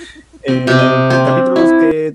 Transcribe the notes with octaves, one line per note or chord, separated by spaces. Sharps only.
C4
C3
D#5
C4
D4
E4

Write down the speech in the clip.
Eh, capítulos que